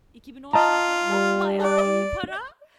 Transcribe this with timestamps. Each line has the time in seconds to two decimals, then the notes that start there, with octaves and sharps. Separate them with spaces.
0.53 F4 D#5 A5 A#5
1.03 G3
1.63 D5